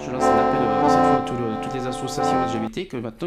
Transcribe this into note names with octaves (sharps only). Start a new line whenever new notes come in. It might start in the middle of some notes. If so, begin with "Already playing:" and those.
Already playing: D2
D3 C4
D3
D4
F2 C4
F2
D3
D3
F2 C4
E3